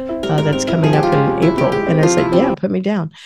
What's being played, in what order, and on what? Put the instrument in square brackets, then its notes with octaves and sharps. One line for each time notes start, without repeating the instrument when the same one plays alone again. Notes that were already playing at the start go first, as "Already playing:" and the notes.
Already playing: [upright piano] C4
E4
[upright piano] G3 [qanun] A#4
[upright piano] G#2 [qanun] A#4
[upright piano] C4 [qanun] A#4
[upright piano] E4 [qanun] A#4
[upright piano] F3 [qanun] G#4
[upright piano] G#2 [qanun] G4
[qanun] F4
[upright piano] G#3 [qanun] C#4
[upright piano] C3
[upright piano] E3 [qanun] E4
[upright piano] C3 [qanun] G4
[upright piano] G#3 [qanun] G4
[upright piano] C4
[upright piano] F3 [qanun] F4
[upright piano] C3 [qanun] E4
[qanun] G3 [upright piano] C4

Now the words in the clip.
uh, that's coming up in April. And I said, yeah, put me down